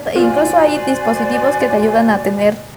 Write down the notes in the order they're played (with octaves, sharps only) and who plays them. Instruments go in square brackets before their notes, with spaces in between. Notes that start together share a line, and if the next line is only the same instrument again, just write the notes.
[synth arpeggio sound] F4 [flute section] F#4 C5 G#5 [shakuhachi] D5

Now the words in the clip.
incluso hay dispositivos que te ayudan a tener